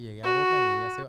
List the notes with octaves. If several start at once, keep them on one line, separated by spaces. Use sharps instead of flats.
F#4